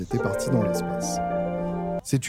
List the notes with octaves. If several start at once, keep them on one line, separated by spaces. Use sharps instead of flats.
G4
A#3 A#4
D5
C5
F3 C5
D5
A#3 G5
D5
D4 F5
F5
F3 D5
C5
F3
G4